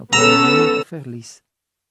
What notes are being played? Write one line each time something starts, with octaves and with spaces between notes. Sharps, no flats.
B3 C#4 A4 A#5 E6